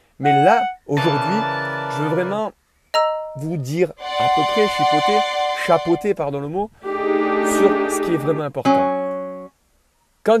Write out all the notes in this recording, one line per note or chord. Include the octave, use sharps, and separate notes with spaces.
F#5
C#3 E3 A#4 B4 D5 A5
D#5 A#5 E6
D5 F#5 C6
A3 D4 D#4 G4 G#4
F#3 C#4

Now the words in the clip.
Mais là, aujourd'hui, je veux vraiment vous dire à peu près, chipoter, chapeauter, pardon le mot, sur ce qui est vraiment important. Quand